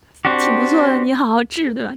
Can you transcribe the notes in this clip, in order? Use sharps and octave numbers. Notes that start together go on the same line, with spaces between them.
C4 D4 F#4 G4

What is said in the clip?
挺不错的，你好好治，对吧？